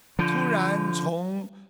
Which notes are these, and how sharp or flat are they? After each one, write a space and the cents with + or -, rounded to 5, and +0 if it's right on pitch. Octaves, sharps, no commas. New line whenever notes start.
D3 -25 F3 -15